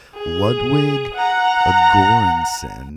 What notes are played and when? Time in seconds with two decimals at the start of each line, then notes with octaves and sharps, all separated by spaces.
0.14 G#4
1.14 F#5 A#5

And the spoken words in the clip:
Ludwig Göransson.